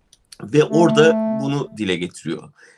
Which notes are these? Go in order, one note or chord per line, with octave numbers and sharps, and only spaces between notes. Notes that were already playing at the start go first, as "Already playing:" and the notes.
A3